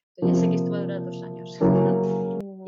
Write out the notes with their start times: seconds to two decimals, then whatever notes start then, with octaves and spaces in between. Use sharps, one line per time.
0.22 C3 F3 A#3
1.60 C#3 F#3 A#3 C#4 E4